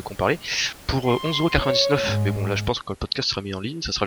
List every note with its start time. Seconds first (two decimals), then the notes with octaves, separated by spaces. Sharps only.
1.06 C6
1.58 C#5
2.04 G#2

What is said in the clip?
comparer, pour euh, 11,99€. Mais bon, là je pense que quand le podcast sera mis en ligne, ça sera